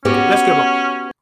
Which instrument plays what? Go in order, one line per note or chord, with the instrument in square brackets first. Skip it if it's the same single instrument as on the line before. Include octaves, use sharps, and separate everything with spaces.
[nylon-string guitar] B3 F#4 G4 [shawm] C#4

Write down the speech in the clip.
Reste que bon.